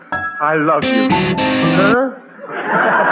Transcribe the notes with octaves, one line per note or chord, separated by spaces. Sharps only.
E6 G#6
C4
C2 E3 F#3 A5
C4 D#4
E3 D6